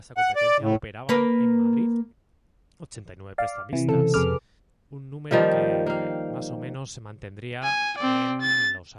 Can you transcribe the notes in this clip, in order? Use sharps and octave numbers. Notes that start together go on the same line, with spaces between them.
F#5
D5
A2
A#3 A#4 B4
D5 F5
C3 E3
C#3 C4 A4
F2 C3 G#4 B4 D6 F6
D#3 F3 G3 A#3
A#3 F5
G#5
C4 D5
A6